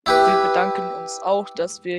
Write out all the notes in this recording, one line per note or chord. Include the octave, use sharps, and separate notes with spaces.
E4 G4 B4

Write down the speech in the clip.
wir bedanken uns auch, dass wir